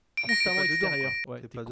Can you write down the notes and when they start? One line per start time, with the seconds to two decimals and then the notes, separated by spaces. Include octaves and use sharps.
0.17 D7
0.29 A#6
0.40 D7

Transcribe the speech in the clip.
constamment dedans, extérieur. Ouais, T'es t'es pas dedans.